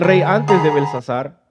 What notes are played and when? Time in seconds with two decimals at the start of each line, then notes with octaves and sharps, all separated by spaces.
0.03 D3 G#4
0.48 G#4 F#5 A#5 B5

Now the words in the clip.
rey antes de Belsasar